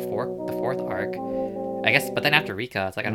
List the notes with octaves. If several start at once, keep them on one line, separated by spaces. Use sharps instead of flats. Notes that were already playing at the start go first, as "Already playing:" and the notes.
Already playing: B2 F#3
B2 F#3 D#4
D#4
A2 G3 C4
C4
B2 G3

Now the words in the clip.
fourth the fourth arc I guess, but then after Rika, it's like I Mm.